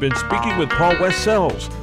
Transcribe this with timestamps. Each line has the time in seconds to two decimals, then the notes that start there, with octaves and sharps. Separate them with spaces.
0.11 A#3
0.30 A#2
0.50 F#4
0.70 A#3
0.90 F#4
1.10 F#4